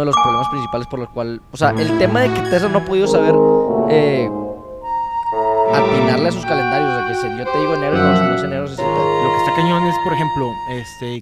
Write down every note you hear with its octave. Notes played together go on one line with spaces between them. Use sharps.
G#5 D6
A2
G#6
E4
A2
F#4
G#6
E3
D#3 G#3 C4 A#4
A#2 C#3 A3 C#4 F#4
G#2 C5
A#5
A2
A#2 G3 A3 E5 D6
F#4 G5
G4 C5
F#2 F3 E5 F#5
G#2 D#3 G#3 F4 C#5 A#5